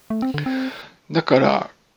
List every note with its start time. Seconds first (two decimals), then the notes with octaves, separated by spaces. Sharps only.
0.10 A3
0.22 C4
0.34 D3
0.46 C4